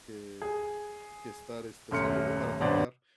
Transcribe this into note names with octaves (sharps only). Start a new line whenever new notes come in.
G#4
D#1 F#2 A3 C6 F6 C#7
D#1 G2 B2 C5 D5 F#5